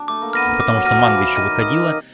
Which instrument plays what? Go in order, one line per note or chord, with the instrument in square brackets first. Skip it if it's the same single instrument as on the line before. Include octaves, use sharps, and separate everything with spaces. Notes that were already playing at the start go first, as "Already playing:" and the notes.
Already playing: [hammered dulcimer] D4
[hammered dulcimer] A3 [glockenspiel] D6
[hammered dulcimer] A#3
[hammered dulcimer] B3 [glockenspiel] F6 A#6 D#7
[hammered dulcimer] A#3
[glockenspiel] D6
[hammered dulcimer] F#3
[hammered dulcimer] F#3 [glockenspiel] F6 A#6 D#7
[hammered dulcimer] F3
[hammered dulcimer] E3 [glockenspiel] D6
[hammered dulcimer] D#3 [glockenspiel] F6 A#6 D#7
[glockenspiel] D#6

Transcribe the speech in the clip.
потому что манга еще выходила,